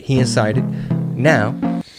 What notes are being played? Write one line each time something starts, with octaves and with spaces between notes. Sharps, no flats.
A#2 G3 A#3
C3 E3 G#3
C3 E3 G#3
F3 A#3 C#4
F3 A#3 C#4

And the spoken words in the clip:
He incited. Now,